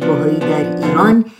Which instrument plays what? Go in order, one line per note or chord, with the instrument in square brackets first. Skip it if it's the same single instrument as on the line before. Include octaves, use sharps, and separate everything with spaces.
[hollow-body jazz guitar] F3 B3 D4
F3 B3 D4
F2 D3 F3 B3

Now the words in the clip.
باهایی در ایران